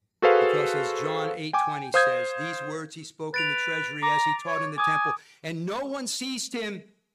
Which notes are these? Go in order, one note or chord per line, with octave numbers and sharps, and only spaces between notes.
F#4 G#4 A4 B4 C5 F5
G5 G#5 D6
C5 F5 D#6 G6 G#6
B4 A6 D7 F7
A#5 D6
C#5
G#5 D6 D#6